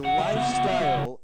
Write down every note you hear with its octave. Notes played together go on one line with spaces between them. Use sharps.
F#3 F#5
C#3 E5
B3 F#5
C#3 F#5
F#3 E5
C#3 F#5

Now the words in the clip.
lifestyle